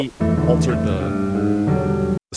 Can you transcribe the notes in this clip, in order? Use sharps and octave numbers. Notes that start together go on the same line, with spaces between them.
D#1 F2 E3 A3
D#1 E2 D3 E3
F1 A3
G2
G#2
E1 D3 F#3 G3